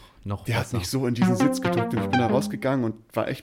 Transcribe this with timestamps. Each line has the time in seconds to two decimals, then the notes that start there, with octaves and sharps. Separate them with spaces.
1.22 F#3
1.40 C4
1.65 F3
1.77 A#3
1.97 G2
2.13 G5
2.29 G#3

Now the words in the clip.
noch Der besser. hat mich so in diesen Sitz gedrückt und ich bin da rausgegangen und war echt